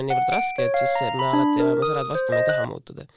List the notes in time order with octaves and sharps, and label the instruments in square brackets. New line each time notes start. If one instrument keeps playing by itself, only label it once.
[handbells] F#5
D7
C#5
F5
A#5
B5
D4
A#4
D#6
C5
D#5
F#6